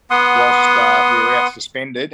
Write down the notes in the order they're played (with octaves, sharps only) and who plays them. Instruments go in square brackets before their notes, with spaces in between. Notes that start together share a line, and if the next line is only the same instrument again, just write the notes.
[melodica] B3 F#5 C6 D#6